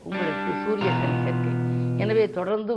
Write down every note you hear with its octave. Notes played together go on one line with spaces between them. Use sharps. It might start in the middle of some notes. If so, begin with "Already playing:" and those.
G3 D4
B2 E3 B3 F4 A#5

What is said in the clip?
உங்களுக்கு சூரிய சனி சேர்க்கை. எனவே தொடர்ந்து